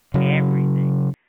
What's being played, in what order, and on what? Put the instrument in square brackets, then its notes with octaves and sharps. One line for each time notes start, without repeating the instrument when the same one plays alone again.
[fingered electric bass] C#3 F#3